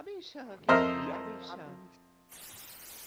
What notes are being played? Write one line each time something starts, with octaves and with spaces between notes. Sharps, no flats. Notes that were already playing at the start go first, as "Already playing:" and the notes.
F2 A#4 C5 D#5 E5 F6